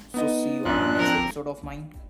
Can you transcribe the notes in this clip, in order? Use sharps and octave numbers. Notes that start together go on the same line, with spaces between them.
B3 D#4 D#5
A1 F#2 D4 F4 F#6
F3 C4 A#4